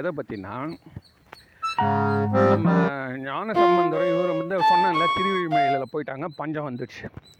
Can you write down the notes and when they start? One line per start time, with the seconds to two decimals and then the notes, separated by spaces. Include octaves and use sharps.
1.63 E6
1.78 G#2 C#3 F#5 A#5
2.32 F3 G3 C4
2.65 F#2 F3 G3
3.55 F4
3.94 C#5
4.59 A5
4.95 C#6
5.51 F5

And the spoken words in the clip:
எதை பற்றினா நம்ம ஞான சம்பந்தரும் இவர் வந்து சொன்னேன்ல திருவிழிமலையில் போயிட்டாங்க பஞ்சம் வந்துடுச்சு